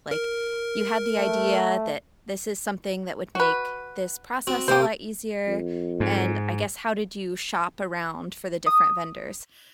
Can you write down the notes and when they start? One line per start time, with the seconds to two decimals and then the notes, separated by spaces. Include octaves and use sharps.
0.11 A#4
1.17 A3
3.35 F#4 B4
4.47 C4 F#4
4.68 C3 A#3 G4 C5 D#6
5.48 F2
6.00 G#2
8.66 D#6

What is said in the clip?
Like, you had the idea that this is something that would make this process a lot easier. And I guess, how did you shop around for the different vendors?